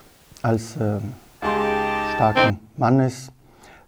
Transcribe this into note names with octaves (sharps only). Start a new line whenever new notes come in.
C#2 D#4 G4 G#4 A5 C6
C3 C4 D#4 C5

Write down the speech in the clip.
als äh, starken Mannes,